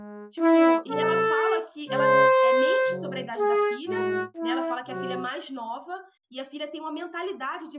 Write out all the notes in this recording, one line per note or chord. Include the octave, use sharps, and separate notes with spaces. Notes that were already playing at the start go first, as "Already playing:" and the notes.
Already playing: G#3
E4
C3 F#3 A4
C#3 G#3 C5
C#3 F#3
G#4
A2 G#3 F#4
E4
C3 F#3 F#4